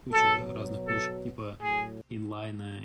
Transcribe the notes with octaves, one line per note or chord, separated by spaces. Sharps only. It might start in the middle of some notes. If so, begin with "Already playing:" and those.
B2 F#3 A4
A4
A2 F#3 G#4